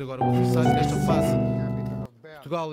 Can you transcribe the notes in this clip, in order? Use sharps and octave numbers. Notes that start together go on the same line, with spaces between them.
B2 G5
F#3
B3
D2 F#5
D3
G3
C2 E5
B2